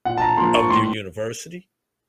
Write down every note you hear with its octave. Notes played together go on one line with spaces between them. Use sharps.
A#2 F#5
A5
A#5
F3 A#3 C6
C#6
A2 C6